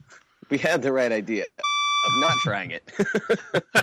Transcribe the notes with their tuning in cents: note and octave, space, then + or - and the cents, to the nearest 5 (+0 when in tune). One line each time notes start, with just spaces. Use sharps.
D6 -20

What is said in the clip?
we had the right idea of not trying it.